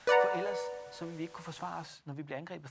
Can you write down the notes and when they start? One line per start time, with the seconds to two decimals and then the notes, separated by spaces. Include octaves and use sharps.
0.07 B4 D5 F#5 A#5